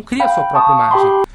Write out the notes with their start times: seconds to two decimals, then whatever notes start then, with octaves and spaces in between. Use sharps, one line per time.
0.20 F5 G5 B5
0.55 A5 C#6 D#6
0.91 G4 G5 B5 C6